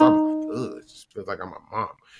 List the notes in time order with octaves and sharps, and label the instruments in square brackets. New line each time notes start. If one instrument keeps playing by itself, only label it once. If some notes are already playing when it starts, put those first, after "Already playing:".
Already playing: [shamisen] D#4